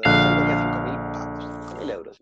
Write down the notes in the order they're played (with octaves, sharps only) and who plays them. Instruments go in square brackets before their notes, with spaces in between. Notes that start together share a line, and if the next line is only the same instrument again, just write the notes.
[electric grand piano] A#1 D3 F#6 [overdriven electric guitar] F5